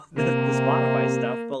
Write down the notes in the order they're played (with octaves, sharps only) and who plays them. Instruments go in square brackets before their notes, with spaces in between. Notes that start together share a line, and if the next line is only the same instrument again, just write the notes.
[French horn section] C3 [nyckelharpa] A#3